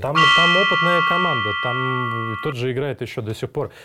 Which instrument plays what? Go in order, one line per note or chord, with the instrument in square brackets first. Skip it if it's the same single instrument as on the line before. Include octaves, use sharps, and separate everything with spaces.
[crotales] C#6 D6 F6 B6 F7 G7